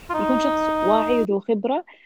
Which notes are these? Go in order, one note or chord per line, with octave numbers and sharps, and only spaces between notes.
F4
D#4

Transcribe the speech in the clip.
يكون شخص واعي وذو خبرة